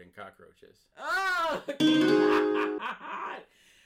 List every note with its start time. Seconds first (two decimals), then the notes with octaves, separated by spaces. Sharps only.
1.80 D#4
1.87 C5
1.94 D#4
2.01 F#4
2.08 G#4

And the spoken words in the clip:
in cockroaches. Oh God!